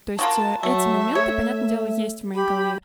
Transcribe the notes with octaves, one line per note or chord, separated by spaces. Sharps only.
A#3 F4 F#4 A5
F#3 A3 E5
A3 C#5
G4 B5